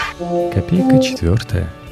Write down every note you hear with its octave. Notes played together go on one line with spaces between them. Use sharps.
F3
C4